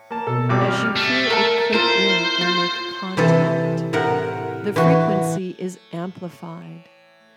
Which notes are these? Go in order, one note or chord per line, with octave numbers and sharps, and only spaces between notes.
A#3 A5
B2 A4
G#1 G3 D6
F6
A3
A#4 A5
E4 F4 A#4 C5
F4
C3 E3 A4
A2 C3 A#4 F#5
E3 F#4